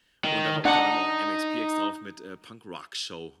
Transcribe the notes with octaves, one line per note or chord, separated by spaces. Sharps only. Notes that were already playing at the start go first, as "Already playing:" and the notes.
D#3
D4 D#4 F#5